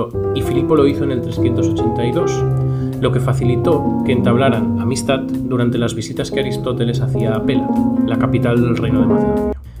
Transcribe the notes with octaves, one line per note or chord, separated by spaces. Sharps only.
G2 G4
G4
E3 G4
F4
E3 E4
G2
E3
E3
G2 E4
E3
C3 G#4
E3
C2 G4
C2
C2
C3
C2
C2
G2 F4
E3 C#4
E3 A#3
G2
G3
G2 G#3
G2 A#3
G2
G2
E3 C4
C3
C3
E3
E3
E3
C2 G#3
E3
C2
C2
A#2 G#3
G#3
A#2
C4
A#2 C#4
A#3
A#2 C4
A#2 C4
C2
E2
E3
C#3
C4
E2 A#3
G#3
E2